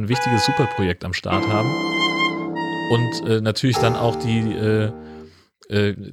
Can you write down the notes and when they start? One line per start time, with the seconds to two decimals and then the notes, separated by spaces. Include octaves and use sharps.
0.11 B4 G#5
1.32 G2 E3 F3 C6
2.56 A#5
3.73 D#2 A#3 G4 A4 G#5 A#5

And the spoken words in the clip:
ein wichtiges Superprojekt am Start haben. Und äh, natürlich dann auch die, äh, äh,